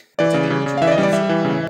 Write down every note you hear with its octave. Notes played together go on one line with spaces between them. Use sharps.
E3 D5
C#3
C#3
C#3
F5
E3 E5
D5
D#5
G3
D5
G3 E5
E3
C#3